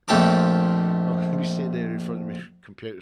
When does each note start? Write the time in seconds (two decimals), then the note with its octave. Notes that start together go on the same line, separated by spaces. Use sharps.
0.08 A#1 F2 A3 G4 A4 D6